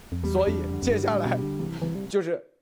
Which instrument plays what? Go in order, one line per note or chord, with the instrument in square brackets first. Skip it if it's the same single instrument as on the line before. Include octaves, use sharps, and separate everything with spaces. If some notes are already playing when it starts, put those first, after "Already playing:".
[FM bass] F2
[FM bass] E2 [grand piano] G3
[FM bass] F2 [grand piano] D4
[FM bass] E2
[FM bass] F2 [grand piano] D3
[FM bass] F2
[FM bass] G2 [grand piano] G3
[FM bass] A2
[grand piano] G3
[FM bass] B2
[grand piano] G4
[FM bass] D3
[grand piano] C2 [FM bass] E3
[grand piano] C2 [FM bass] E3
[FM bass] G3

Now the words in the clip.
所以接下来就是。